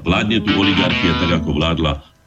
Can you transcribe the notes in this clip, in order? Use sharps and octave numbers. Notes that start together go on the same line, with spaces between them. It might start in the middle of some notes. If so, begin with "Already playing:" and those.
F3
F#3
G3
G#3
D3 G3 A3
D3
C3 A3 B3
B2
A#3 C4
A#3
A3 B3